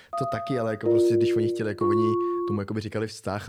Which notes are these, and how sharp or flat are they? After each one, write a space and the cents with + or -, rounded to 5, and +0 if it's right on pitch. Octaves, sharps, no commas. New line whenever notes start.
F5 -40 D#6 +0
F4 +0 A#4 +0 D5 +25
F4 +0 C#6 +0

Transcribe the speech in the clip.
To taky, ale jako prostě, když oni chtěli, jako oni tomu jako by říkali vztah